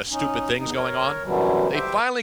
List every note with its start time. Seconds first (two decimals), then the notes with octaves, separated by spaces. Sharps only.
0.11 C#4 D#4
0.59 E2 D#4
0.74 A#4 C#5
1.23 F#2 B2 D3 E3 F#3 G3
1.74 G4 C5 E5 G5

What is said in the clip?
of stupid things going on, they finally